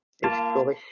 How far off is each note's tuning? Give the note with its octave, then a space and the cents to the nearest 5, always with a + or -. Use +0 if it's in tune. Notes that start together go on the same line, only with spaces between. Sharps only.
A#3 +0 F4 -35 A5 +0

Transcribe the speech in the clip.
explorer